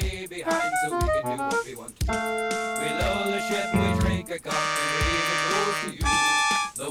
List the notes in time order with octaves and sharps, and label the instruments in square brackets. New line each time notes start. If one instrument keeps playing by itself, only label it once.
[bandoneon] E4
F5
F#5
F4
D#5
B2
C#4
A#4
[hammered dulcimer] A3 [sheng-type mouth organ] F5
[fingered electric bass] F2 F3 G3 [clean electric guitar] A2
[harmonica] D#3 D5
G#5 A5 D6